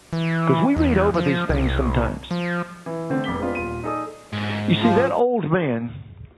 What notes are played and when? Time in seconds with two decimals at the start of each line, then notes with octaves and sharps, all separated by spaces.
0.13 E3
0.77 E2
1.14 F3
1.49 C2
2.31 F3
2.86 E3
3.10 D3 A3 C4
3.24 F1 B3 D6 B6 G7
3.38 G#3 B3 C4 D4 F4
3.55 D#1 F4 D#7
3.83 D#4 G#4 A4 D5 D#6
4.33 G#2
4.82 F3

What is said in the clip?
Because we read over these things sometimes. You see, that old man,